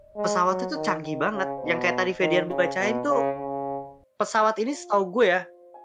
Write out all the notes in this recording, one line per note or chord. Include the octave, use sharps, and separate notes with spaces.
G#3
F#3
D#3
D#3
C#3
B2
D#3
C#3
B2
C#3
C#3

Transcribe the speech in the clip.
pesawatnya tuh canggih banget yang kayak tadi Fedian bacain tuh pesawat ini setahu gue ya